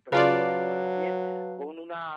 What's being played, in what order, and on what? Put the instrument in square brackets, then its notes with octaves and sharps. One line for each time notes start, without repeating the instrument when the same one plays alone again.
[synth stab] C#3 F4 D5 [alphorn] F#3 [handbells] B4 F5 A5